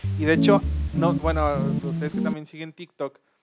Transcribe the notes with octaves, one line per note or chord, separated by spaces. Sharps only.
G2
E3 A3 C#4
D2
D3 F3 C#4
D2
D3 F3 A3
E3
G3 A#3